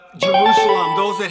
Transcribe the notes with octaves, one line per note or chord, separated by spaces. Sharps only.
C#5
G5
A5
A4
B5